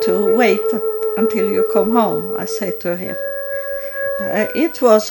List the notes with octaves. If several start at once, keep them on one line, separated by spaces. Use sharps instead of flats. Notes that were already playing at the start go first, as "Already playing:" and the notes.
Already playing: A4
C#5
C#5
C#5
B4